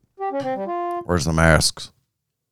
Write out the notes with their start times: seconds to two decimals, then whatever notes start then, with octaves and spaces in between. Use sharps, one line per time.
0.20 G4
0.32 C#4
0.43 C4
0.55 G3
0.67 F4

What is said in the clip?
Where's the masks